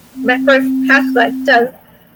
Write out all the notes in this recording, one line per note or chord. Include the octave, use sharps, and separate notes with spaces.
C4